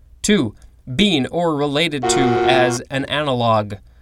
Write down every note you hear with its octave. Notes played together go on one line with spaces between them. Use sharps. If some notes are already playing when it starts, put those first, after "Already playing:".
A#2 F#4